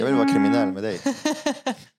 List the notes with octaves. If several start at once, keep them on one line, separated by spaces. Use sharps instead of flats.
C#4